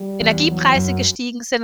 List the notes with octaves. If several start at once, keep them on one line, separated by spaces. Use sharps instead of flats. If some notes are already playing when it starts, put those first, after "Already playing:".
Already playing: G3
E2
F#3
F#2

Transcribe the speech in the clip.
Energiepreise gestiegen sind.